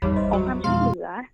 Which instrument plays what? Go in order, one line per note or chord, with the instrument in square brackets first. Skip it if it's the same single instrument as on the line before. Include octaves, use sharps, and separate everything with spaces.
[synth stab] G#1 E2 G3 [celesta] D#4 G4 C#5 [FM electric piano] B5
[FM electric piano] C5 [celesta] D#5 E5
[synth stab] F#3
[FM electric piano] F2 B2 G#3 [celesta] E4 C6 [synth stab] F5